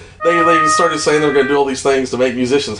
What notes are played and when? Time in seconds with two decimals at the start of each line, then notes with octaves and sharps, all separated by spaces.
0.22 D#5
1.14 G4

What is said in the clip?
they they started saying they were going to do all these things to make musicians